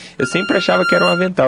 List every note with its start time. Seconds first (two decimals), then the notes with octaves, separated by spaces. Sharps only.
0.22 F6
0.79 F6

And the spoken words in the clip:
Eu sempre achava que era um avental.